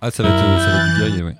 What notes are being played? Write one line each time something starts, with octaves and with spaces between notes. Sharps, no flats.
F#2 E4 A#4
E3 F#6 G6 A6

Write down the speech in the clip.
Ah, ça va être, euh, ça va être du guerrier, ouais.